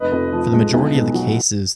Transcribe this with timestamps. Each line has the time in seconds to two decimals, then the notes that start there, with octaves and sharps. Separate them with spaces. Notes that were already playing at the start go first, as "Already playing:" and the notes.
Already playing: F1 B4 D#5
0.12 F2
0.33 F3
0.53 G#3
0.74 B1
0.94 B2
1.14 F#3